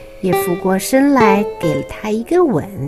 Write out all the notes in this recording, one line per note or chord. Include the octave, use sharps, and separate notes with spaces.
G4
A4
C5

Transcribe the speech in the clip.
也俯过身来，给了他一个吻